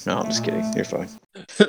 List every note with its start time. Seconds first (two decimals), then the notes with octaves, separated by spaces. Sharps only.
0.12 G#3
0.23 A3
0.34 A#2
0.45 A3